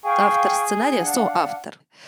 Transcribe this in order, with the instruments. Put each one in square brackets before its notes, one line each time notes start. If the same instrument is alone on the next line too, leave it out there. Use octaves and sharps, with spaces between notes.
[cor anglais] G#4 [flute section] F5 G5 C#6
[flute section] D4 F5 F#5